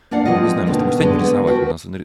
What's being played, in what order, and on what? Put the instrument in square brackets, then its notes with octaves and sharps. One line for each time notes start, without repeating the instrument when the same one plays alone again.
[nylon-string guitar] A#3 D4 D5 F5 F#5
F3 G#3 C4 F4 D#5
B2 D3 D#3 A#3 B3
D3 G#3 A3 B3
F#4 A#4 B4 G5 A5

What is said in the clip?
ну, не знаю, мы с тобой сядем рисовать, мы нас